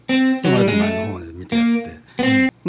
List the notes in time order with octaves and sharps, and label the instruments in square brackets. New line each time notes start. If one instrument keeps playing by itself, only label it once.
[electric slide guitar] C4
F#3
G3
G#3
A3
A#3
B3
C4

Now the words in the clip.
つまりと前の方で見てやって。うん。